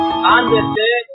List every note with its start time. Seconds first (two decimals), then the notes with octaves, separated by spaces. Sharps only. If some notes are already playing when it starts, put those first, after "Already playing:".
Already playing: E4 G#5
0.10 E4 A5
0.30 E4 B5
0.47 C#3 C#6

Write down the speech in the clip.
من بسته